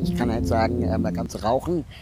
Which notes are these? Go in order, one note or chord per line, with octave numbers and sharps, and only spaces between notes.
F3
F2
F2
C#3
F2
F2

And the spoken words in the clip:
Ich kann halt sagen, äh, man kann es rauchen.